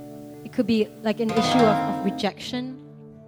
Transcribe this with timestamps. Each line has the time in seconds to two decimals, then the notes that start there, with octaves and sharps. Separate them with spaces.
1.29 F3
1.36 B3
1.44 D#3
1.51 A#3
1.59 C4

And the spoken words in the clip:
It could be like an issue of, of rejection